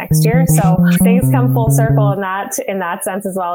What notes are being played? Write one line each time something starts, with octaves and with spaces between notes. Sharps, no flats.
D#3
E3
D#3
E3
F3
F#3
C3
C#3
C#3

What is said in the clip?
next year. So things come full circle in that, in that sense as well.